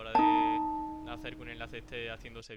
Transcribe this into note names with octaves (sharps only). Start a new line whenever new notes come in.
D#4 A5